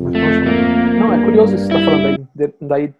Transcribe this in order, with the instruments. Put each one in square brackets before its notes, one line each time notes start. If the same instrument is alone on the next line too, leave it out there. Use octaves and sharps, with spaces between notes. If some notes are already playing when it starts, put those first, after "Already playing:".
Already playing: [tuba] F2
[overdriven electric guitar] A3
A#3
[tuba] G2
[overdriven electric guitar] E4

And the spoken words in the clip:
Mas pode falar, Gui. Não, é curioso isso que você está falando da, da,